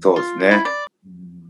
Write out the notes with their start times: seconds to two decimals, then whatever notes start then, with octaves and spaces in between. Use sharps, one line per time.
0.16 F4
0.51 E4
0.65 D5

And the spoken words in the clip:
そうですね。うん